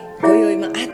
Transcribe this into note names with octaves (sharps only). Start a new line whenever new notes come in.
E4 G#4 C#5 E5 F#5